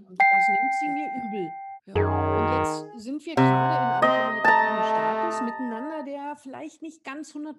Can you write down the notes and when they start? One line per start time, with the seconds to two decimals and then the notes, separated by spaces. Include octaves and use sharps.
0.20 G5 C7
1.95 F#2 D#3 G#4
3.37 C3 F#5
4.02 C4 D#5
4.44 A3 A5 A#5